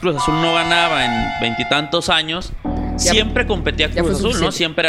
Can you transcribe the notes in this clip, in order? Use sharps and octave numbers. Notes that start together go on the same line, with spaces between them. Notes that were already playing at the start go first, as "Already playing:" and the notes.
F5 F#5 A5 B5 D6
G#5
D#1 F#3 B3 D4